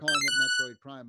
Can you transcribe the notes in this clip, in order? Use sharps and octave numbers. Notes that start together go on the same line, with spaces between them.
G6
E6
C7
F#6